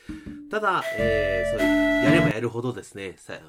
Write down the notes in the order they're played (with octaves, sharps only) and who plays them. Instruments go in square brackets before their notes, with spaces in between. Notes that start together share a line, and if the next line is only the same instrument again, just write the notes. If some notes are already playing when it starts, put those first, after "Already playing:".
[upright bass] D#4
D4
[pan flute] E5
[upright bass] F1 A3 [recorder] D5
[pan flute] D4 [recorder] E5
[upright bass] G1 B2 [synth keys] D3 E3 A#3